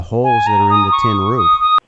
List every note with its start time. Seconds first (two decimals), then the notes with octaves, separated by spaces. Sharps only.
0.24 G#5
0.46 A#5
0.70 D#6
0.92 C#6
1.38 D#6
1.60 D#6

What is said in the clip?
holes that are in the tin roof.